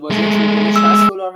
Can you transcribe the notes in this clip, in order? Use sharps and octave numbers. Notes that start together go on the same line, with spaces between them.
G#3 A3
E6